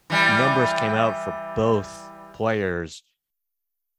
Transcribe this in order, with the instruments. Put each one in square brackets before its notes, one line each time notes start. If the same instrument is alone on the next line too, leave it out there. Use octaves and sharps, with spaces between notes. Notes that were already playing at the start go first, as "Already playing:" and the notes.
[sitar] E3 G3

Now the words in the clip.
numbers came out for both players,